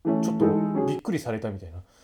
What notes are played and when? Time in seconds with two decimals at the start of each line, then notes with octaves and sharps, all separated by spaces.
0.05 E3 A3 C#4
0.39 E3 G#3 D#4 A4
0.74 F#3 C#4 G#4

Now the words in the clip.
ちょっとびっくりされたみたいな